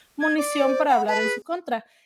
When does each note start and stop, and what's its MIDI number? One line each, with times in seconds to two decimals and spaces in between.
0.21 0.34 92
0.37 0.81 74
0.61 0.88 72
0.89 1.06 78
0.89 1.02 83
1.07 1.34 71
1.07 1.18 81
1.23 1.35 68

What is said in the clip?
munición para hablar en su contra.